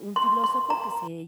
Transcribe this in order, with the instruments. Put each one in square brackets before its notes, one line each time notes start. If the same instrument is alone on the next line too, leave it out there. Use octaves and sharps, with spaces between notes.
[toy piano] C6
C6
A#5